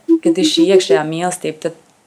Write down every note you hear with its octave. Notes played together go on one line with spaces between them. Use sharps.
E4
E4
D#4
E4
F#4
G4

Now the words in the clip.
kad ir šī iekšējā mīlestība, tad,